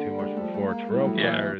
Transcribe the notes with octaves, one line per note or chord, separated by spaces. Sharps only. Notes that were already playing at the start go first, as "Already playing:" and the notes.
Already playing: D3 A#3
G3
G#3
G#3
F3 A3
A3
G#3 A#3
A2 G3
F#3 G3
E3
A#3